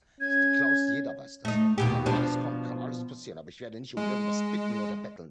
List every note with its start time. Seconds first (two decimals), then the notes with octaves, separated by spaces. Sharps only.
0.21 C#4 G#6
1.45 A3 D#4
1.78 D#2 B2 G4
2.06 B2 F3 D4
3.97 G#3